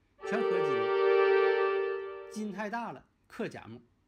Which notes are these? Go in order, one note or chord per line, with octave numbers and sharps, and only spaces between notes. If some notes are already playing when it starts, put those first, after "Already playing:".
G4 A4 A#4 D5